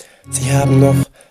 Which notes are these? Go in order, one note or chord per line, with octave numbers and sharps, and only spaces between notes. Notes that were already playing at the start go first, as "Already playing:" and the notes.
F2 C3 C#4 C#5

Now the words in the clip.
Sie haben noch